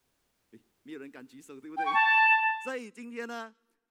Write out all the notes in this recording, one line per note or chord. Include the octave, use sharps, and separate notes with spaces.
G5
C#6
A5